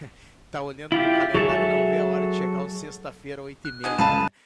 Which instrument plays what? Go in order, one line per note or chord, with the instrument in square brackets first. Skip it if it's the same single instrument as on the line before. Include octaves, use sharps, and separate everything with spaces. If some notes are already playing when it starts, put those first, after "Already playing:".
[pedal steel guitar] E4 F4 G4
[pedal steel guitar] F#3 A4 E5 [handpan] G#4
[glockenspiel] F#6
[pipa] D3 G#4 D#5 [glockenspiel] D#6 F#6
[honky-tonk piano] C#2 [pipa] A4 F5 A5 [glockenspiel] B5 D#7 E7